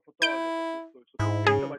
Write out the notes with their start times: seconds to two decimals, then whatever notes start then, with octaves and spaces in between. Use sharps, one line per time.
0.22 E4 G6 D7
1.19 G#2 E4
1.47 C#3 G#4